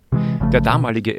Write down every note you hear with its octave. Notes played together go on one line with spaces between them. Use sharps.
C3 E3 G#3
G#1 C#3 F3 A3
B2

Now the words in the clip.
Der damalige